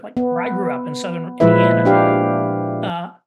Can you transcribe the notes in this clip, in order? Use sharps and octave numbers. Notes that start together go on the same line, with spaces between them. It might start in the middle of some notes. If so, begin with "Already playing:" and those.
B3
A#2 F3 G#3 E4 B4 E5
D4 G4 F5